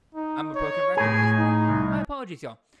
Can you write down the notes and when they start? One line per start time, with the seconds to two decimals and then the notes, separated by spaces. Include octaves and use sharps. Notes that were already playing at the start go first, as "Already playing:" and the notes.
0.15 D#4
0.55 C#5
0.97 A2 G#4 G#5
1.37 D#4
1.69 C2